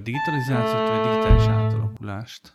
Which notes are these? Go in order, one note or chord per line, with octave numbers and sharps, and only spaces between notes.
A5
A3
A2